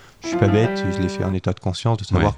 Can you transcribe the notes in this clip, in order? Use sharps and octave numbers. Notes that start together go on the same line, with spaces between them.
E4
F3 F4
E4
F3 F4
G3 G4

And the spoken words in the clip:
je suis pas bête, je l'ai fait en état de conscience, de savoir Ouais.